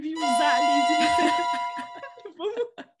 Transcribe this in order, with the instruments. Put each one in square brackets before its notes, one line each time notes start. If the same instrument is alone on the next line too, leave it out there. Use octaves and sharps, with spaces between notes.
[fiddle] F5 B5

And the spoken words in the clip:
vir os aliens e não sei o que. Vamos,